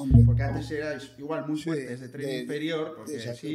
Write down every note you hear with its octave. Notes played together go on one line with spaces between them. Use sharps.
C#2 A#2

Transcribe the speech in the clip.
hombre. porque antes erais igual muy Sí, fuertes de tren de- inferior, porque exacto, sí.